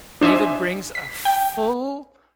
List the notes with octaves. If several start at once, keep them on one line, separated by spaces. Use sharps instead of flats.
D4 C5 D#5 E5 G#5
B6
G5